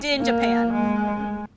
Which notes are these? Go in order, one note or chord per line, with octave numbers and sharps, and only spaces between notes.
A#3
G#3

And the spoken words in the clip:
did in Japan.